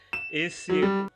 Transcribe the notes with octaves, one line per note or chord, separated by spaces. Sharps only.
E7
F#3
G3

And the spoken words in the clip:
esse.